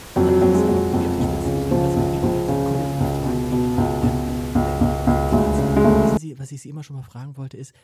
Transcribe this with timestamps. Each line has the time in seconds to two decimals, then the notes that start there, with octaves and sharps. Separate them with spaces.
0.16 F2 F#3
0.29 F#3
0.42 F2 F#3
0.55 G#3
0.68 F2 F#3
0.93 F2
1.19 C#2
1.45 C#3
1.71 C#2 F3
1.96 C#2
2.23 C#2 F3
2.48 C#3
2.74 C#3
3.00 C#2
3.25 B2
3.52 B2
3.78 C#2
4.03 C#2
4.29 B2
4.55 C#2
4.81 C#2
5.07 C#2
5.32 D2 G#3
5.58 C#3
5.76 G#3
5.84 D2 A3